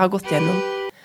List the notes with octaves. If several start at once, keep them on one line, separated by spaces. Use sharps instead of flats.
G4 B4